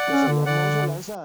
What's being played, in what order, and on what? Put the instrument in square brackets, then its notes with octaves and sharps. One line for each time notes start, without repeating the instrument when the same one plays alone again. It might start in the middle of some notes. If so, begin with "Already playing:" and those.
Already playing: [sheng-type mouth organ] D5 F#5
[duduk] C#4
D3
[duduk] D3 [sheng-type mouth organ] D5 F#5